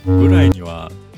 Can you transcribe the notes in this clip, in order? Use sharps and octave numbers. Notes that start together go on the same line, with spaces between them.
F#2